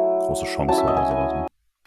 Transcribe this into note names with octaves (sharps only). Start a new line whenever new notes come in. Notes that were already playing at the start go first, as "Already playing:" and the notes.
Already playing: F#3 A3 E4
F#3 C#4 E4 A5
E5
D#5
G#5
G#5